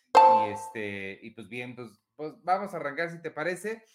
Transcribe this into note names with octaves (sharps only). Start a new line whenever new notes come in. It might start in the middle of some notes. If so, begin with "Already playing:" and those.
C5 A5